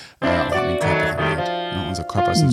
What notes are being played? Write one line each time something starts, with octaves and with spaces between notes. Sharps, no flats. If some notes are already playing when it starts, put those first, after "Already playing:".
C4 D4 E4
F#4 D5
D#3 F#3 A3
A2 D#3 G3
F3
F4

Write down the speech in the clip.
äh, auch an den Körper rangeht. Ne, unser Körper ist ein mhm.